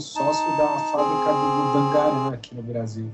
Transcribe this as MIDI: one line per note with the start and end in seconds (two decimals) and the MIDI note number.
0.16 0.94 63
0.16 0.94 81
0.97 2.28 60
0.97 2.28 68